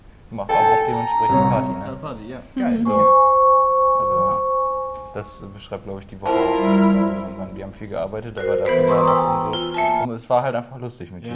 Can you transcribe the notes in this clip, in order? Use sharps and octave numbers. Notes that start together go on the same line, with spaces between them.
A4 G5 G#5
A#5
C2 C#5
C5 G#5 C#6
F3 C4 E4 F4 A#4
G3
F#4 A#4 C5
E3 B3 B4 C5
A#5 C6 C#6 D#6 E6
G5 G#5 A#5 E6
F4
A#3 E5 G#5 A5